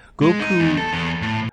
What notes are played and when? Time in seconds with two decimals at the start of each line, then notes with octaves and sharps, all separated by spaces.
0.22 G#3
0.41 D#4
0.60 E2
0.78 A4
0.93 E2
1.22 A2